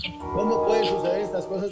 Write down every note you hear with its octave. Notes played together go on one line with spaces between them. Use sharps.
D4
E3 F#4 A#4 B5
D#3 C#4
F#2 G4 G#5
D#4 A4
D5